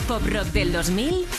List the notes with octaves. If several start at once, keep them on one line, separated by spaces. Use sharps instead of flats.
D3
D3